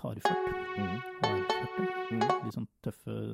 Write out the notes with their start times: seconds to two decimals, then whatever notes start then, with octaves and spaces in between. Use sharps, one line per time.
0.25 F#4 G#4
1.23 F#4 A4
1.50 A4
1.72 F#4
2.21 G#4
2.30 F#4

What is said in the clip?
hardført. Mm. Hardført, ja. Mm. Litt sånn tøffe